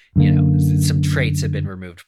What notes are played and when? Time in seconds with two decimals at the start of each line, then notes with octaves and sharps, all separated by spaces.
0.16 F#2 D3 A#3